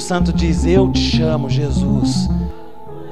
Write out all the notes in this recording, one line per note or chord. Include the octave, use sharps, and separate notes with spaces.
C#2 F3
C#2 F3
F3
C#2 C4
C3 C4
C#2 C4
C3 A#3
C3
C3
C#2
F#3
C3 G#3
C3 C4
F#3
C#2 F3